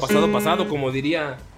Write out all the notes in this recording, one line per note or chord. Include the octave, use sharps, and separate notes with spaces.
G#3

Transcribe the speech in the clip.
pasado, pasado, como diría